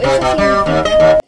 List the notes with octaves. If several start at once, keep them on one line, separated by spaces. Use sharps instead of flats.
C3
B2
G3
D#2
D#5
D#2